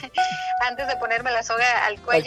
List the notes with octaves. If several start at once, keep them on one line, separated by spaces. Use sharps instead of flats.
F#5